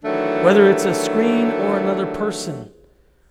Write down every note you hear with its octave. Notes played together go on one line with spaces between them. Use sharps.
D#3 E3 F#3 A3 D4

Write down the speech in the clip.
Whether it's a screen or another person,